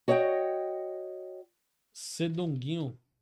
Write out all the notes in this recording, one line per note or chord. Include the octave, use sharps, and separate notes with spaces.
F#4 C#5 D#5 F5 G5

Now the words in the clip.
Sedunguinho.